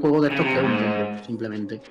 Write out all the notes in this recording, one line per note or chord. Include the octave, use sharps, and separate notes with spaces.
C#3
C3
F2
G#2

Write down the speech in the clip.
juego de estos que es un mundo, simplemente.